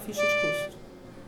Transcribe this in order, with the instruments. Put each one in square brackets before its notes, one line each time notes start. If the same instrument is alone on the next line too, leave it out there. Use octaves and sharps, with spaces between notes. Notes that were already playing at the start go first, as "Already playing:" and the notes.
[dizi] D5